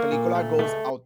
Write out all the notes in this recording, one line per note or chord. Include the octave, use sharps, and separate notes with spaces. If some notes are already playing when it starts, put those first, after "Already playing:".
Already playing: A3 A#3
A#2
A3
C#2 A3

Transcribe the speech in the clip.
película goes out